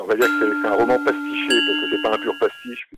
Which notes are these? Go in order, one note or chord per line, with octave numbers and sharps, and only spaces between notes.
D4 F6
G#6 F7 F#7